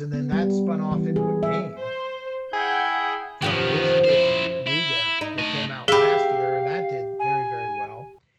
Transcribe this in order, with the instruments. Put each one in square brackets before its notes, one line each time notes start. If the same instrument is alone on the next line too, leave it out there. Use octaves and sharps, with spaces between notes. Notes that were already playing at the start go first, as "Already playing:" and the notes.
[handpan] B3
G3
E3
G#4
E5
[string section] C5
[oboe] E4 [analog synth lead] G#4 [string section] F#5 G5 G6
[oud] F#2 F3 G4 [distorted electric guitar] D#3 B3
[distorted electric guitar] E4 C5
E4
[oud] D#4
[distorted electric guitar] A3 D#5
[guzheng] G4 E5 [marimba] G#4 B5 [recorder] F5
[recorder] G#5